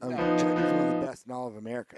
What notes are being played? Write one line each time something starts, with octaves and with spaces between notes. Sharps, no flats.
F3 B3 D#4
F3 B3 D#4